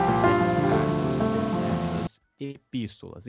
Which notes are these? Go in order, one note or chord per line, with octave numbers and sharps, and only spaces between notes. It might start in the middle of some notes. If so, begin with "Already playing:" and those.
Already playing: C2 F3 G4
A#2
G2 F4
F3
D3
G3
D2 A3
F3
C3
G2 A3
G2
F3
E2